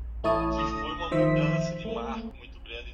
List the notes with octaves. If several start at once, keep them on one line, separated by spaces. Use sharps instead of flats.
A1 A3 E4 C#5 A5 D#6
D3 D#6 A#6
D#3 F3 C5 E5 B6
A3 A#3